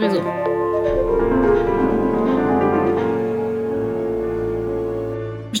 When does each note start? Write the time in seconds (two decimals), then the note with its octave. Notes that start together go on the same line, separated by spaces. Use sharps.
0.02 F3 D5
0.14 F3 C5
0.25 F3 D#5
0.36 D5
0.73 D#5
0.84 D5
0.96 C5
1.08 G3 A#4
1.19 A#2 A#3
1.31 C3 C4
1.43 A#2 A#3 G#4
1.55 A#2 A#3
1.67 G3
1.78 G#2 G#3 C4
1.90 G3 A#3
2.02 G3 C4
2.13 G#2 G#3 A#3
2.25 C3 C4
2.37 D3 D4
2.49 G#3 C4 G#4
2.61 G3 D4 G4
2.72 F3 D#4 F4
2.85 F4
2.97 A#2 A#3